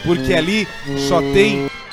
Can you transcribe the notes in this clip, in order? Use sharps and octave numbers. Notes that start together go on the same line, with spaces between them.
C3
C#3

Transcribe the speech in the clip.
Porque ali só tem